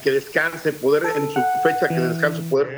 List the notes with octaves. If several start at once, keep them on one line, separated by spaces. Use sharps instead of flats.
A4
F#5
E3